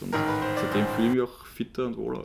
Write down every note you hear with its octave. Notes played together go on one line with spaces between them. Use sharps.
A1 G#2 D#3 A#4
B4
C5
D5
A1 G#2 D#3 C5